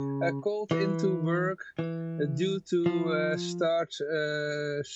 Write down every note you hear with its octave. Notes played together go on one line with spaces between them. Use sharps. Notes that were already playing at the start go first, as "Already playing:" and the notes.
Already playing: C#3
E3
E3
F3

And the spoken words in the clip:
uh, called into work due to uh, start uh,